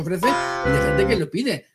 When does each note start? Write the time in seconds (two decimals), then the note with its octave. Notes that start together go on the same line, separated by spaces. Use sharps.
0.23 C3 F4 B5
0.64 C#2 B4